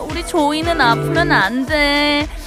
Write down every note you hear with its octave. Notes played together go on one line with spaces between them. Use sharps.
B3 B5
E4 G4 B4 C5 E5
D3